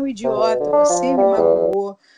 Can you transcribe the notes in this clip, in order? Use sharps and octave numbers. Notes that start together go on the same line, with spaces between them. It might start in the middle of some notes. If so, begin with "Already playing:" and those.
C3
B2
D3
D4
F3
G3
E2
E2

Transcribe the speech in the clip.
um idiota, você me magoou,